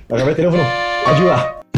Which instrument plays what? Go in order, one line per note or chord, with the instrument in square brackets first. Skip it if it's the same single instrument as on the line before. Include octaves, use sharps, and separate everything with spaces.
[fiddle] F4 D5
[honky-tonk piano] D#5 C#6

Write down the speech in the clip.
Agarra el teléfono. Ayuda.